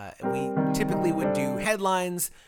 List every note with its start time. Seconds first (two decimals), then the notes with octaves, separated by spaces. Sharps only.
0.23 G3 C4 G4 A#4
0.55 C3 D#3 G3 C4
0.88 C3 D#3 G3 C4 D#4
1.21 G3 D4 A4 C5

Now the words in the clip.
we typically would do headlines,